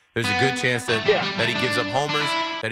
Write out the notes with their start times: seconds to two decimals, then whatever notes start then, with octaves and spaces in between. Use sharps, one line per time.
0.24 B3
0.89 A3
1.06 G3
1.22 G3
1.39 A3
1.55 D4
2.09 D4
2.20 E4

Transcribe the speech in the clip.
There's a good chance that Yeah. that he gives up homers, that